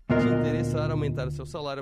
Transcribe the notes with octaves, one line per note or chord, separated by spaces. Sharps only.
D2 A#2 B3 F4 A#4 D#5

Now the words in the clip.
te interessar, aumentar o seu salário,